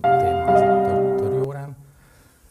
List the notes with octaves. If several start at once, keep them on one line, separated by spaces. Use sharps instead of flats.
C2 F5
G3 F5
D#5
F5
C2